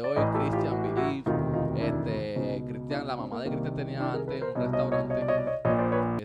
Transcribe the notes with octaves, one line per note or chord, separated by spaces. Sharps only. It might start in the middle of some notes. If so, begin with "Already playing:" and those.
D5
A1 A2 E3 C#5 D#5
G4 A4
F4 G4
F#4
G4
E4 F#4
E1 D2 C3 D#3 D#4 F4
D#4 F4
D4 E4
C#2 B2 C#4 D#4
D4 E4
C4 D4
A#3
C2 C3 D#3 A#3
D4 E4
G#4 A#4
A4 B4
A#4 C5
C2 B2 C#5 D#5
C#5 D#5
C#5 D#5
C#5 D#5
D5
C#5 D#5
D5
C#5 D#5
A#1 A#2 C#5 D#5
C5 D5
B4 C#5